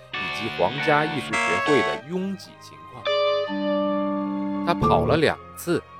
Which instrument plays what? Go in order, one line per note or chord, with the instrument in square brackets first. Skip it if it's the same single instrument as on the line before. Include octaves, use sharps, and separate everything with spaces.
[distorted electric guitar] D2 F#4 [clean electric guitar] D5
[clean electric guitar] A#4 F#5 A5
[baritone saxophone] A#3 [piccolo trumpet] C#5 [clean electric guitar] E5
[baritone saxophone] A3 [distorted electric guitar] F#5
[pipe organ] G#4 [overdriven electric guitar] D5
[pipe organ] G3 D4
[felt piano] D#1 D6 [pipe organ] A#2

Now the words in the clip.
以及皇家艺术学会的拥挤情况。他跑了两次